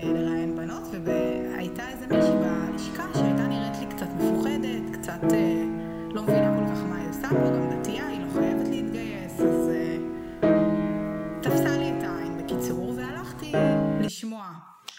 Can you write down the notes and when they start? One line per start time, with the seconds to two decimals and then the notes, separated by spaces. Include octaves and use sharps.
0.02 E3 B3 E4
1.07 F#3 B3 D#4
2.10 E3 G#3 B3 D#4
3.14 C#3 G#3 C#4
4.19 F#3 A3 E4
5.22 E3 A3 E4
6.27 C#3 G#3 D#4
7.31 C#3 F#3 B3 D#4
8.34 F#3 A3 C#4 E4
9.39 F#3 B3 E4
10.42 E3 G#3 D#4
11.46 C#3 F#3 C#4 E4
12.50 B2 F#3 B3
13.53 D#3 G#3 C#4